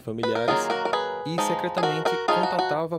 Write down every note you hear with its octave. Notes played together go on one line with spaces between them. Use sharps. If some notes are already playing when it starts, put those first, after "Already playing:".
B4
A#4
D#3 F#3 A#3 F4 G#4
F#4 A#4
A#4
G#4 B4
F3 G#3 D#4
G#4
F#4 A#4
F#4 A#4
F3 G#3 D#4 F4 G#4
F#4
F#4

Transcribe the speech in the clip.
familiares e secretamente contatava